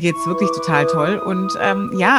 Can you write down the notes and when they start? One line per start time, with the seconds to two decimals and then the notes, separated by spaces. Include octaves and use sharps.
0.10 E4 C#6
0.31 B4
0.41 D6
0.52 B4
0.72 E4 D#6
0.93 E4
1.14 E4
1.35 B4
1.55 B4
1.76 B4